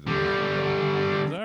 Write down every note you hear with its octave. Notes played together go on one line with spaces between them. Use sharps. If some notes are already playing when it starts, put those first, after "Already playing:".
D3 G3